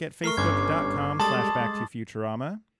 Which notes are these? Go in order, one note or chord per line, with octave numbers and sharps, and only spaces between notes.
A3 A#4 C#6 F6 C7
G1 G2 C#4 D6 G#6
G3 G#3 A4 A5 C6 D#6 A6
G#3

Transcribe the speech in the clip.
at facebook.com slash backtofuturama.